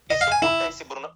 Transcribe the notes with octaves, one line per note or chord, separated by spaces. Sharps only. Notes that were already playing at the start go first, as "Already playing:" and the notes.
D#5
F5
G#5
E4